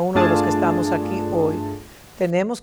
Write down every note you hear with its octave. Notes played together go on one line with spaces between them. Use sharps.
G2 A3 D4 F4 G#4 A5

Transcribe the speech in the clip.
uno de los que estamos aquí hoy, tenemos